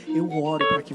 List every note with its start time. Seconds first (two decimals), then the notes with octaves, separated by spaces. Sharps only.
0.07 D#4
0.30 F#5
0.45 A#5
0.61 A4 C#5